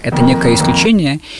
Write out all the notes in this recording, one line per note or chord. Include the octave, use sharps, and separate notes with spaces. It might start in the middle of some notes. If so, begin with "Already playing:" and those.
F2 D#3 A#3
F2 D#3 A#3